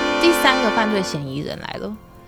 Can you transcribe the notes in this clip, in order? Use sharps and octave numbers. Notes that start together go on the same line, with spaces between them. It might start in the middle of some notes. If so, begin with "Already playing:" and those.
Already playing: A3 C4 D4 F4 B4 D5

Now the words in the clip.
第三个犯罪嫌疑人来了，